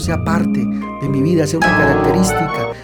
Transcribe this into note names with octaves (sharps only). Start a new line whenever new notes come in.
F2 A#2
G#3 C#4
G2 G3
A1 F#2 D3 D#3 F#3 E5 G#5
A4 F#5
A#2 C#6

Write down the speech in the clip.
sea parte de mi vida, sea una característica